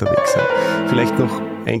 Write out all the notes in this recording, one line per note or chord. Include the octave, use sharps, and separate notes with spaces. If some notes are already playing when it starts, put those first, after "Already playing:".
D5
C#5
C5
B4
G#2 E3 A3 C4 A#4